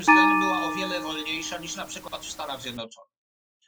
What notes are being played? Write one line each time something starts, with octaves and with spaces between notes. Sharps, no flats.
D#4 G#5 A#5 D6 A6 D#7